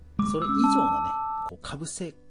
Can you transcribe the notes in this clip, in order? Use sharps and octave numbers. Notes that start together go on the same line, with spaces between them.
G#3 D6
E6
C#4
A5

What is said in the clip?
それ以上のね、こう、被せ、